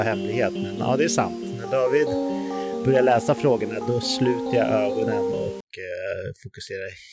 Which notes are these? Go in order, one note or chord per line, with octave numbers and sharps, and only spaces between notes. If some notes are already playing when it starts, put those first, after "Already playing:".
Already playing: F4
G3
F4
G3
A#3
G3
F4
G3
G4
A#4
C#4
G3
G4
A#3
G#4
A#3
F4
A#3
G#4
C4
A#4
C4
G4
C4
A#4
G3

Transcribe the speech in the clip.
hemlighet. Men ja, det är sant. När David börjar läsa frågorna, då sluter jag ögonen och eh, fokuserar